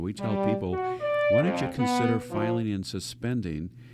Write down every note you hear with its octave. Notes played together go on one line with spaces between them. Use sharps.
G3
F#4
D5
F2
B3
F3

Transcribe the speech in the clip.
We tell people, why don't you consider filing and suspending